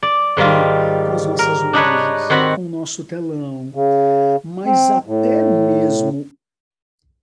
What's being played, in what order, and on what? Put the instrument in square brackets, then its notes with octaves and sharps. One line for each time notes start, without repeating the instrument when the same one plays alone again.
[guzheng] D5
G#2 D#3 G3 F4
A#4
D4 D#4 B4 C#5
D#3 C4 F#4 F#5 B5
[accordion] C#3
C4
A2